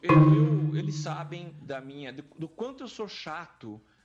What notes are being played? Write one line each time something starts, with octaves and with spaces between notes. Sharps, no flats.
D3 D#3 D#4 E4